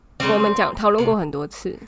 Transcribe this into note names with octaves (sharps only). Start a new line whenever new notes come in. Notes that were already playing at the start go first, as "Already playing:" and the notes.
C#3 G3 C4
C3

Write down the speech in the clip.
我们讲讨论过很多次。